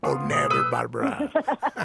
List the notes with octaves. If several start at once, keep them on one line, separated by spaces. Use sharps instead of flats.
B3 F4 C5
A#2 G3 G#4
B4 E6 G6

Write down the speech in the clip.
or never, Barbara.